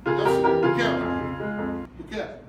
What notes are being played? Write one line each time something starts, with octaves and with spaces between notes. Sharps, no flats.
C#3 F4 G#4
G#4
F2 G4 A#4
E3 G4 A#4
C#3 F4 G#4
F2
F2
C#3
G#3
F2